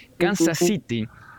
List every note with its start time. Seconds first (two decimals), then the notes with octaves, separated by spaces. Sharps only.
0.20 F3
0.40 E3
0.61 F3